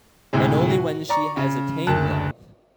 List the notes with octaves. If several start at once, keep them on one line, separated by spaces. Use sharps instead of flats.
D2 A2 C3 G#3
F#4
D5 A#5 C#6
C#3
F#1 D2 A#4 A5 F#6